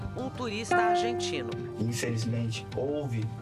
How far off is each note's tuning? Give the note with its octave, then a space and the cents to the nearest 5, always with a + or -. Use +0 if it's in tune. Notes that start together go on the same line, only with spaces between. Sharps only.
F4 +25